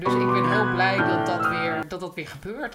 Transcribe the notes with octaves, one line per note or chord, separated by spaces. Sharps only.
B2 G3 B3 B5 C#6
C6 D6
F#6 G#6
A2 E3 A3 D4 F6 G6
E6
D#6 F6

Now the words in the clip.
Dus ik ben Ja. heel blij dat dat weer, dat dat weer gebeurt.